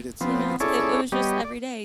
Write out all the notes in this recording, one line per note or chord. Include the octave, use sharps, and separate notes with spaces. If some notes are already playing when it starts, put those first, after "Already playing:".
F3 B3 C4
C#4 E4 G#4 A4 C#5 D5
G3 B3 G4 C#5 D#5
D5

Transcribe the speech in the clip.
it. It's you a- know, it's a it, it was just every day.